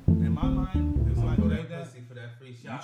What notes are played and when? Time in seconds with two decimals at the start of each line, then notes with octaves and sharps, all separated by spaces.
0.08 F2 D#3 E3 A3
0.42 D1 A1 D2 C4
0.74 D#2 D4
0.95 C#2 A2
1.17 D#1 A1 A#2
1.38 E2 G#3 A3